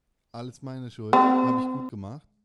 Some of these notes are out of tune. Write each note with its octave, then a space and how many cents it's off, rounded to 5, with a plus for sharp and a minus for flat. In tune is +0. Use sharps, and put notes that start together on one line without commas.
C4 -30